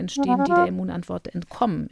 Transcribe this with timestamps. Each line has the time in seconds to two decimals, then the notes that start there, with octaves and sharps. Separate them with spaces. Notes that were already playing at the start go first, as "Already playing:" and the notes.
0.16 C#4
0.27 B3
0.38 C#4
0.48 F4